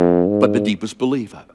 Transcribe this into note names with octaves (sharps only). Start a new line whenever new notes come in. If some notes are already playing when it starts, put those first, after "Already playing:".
Already playing: F2
G#2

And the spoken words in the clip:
but the deepest belief.